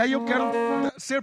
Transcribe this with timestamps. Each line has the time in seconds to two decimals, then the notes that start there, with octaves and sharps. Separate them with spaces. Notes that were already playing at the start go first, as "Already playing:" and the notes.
0.08 A#3
0.23 C#4
0.37 A#3
0.53 A#3
0.68 C#4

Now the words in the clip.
aí eu quero ser